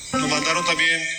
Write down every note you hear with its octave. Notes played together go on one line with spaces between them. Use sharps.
C4
G4
C5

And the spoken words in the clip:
Nos mandaron también